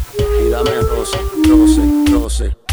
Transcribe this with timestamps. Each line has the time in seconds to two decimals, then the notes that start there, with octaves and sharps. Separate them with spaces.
0.15 G#4
0.55 A4
0.95 G4
1.35 D#4
1.75 D4